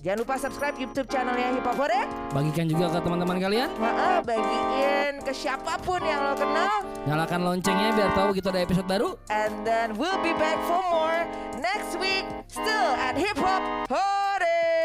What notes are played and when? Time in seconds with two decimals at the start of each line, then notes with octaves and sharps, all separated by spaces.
0.26 A#3 C#4 F4 G#4
1.09 A#3 C#4 F4 G#4 F5 G5
1.91 A#3 C#4 F4 G#4
2.73 A3 C4 D#4 G4
3.54 A3 C4 D#4 G4 F#5 G#5
3.82 G5 A5
4.09 G#5 A#5
4.36 A3 C4 D#4 G4 C6 D6
5.18 A3 C4 D#4 G4
5.95 D6
6.00 A3 D4 G4 B5 C#6
6.41 C6 D6
6.82 A3 D4 G4
7.64 A3 D4 G4 B5 C#6
8.05 A#5 C6
8.46 A3 D4 G4 B5 C#6
9.29 A3 C4 D#4 G#4
10.10 A3 C4 D#4 G#4 B5 C#6
10.92 A3 C4 D#4 G#4
11.74 A3 C4 D#4 G#4
12.55 B3 D#4 G#4 A#5 C6
12.97 A5 B5
13.37 B3 D#4 G#4 A#5 C6